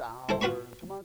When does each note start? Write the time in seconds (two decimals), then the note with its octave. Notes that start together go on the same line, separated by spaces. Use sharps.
0.29 E4 A4 C5
0.41 F4 F#4 B4 B5 C#6